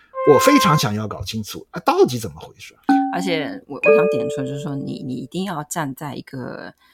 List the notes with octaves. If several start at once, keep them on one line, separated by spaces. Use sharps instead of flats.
C5
C#4
A4 D5 D#7